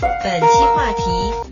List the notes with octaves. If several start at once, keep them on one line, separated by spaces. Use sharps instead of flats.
F5 F#5
A#4
E6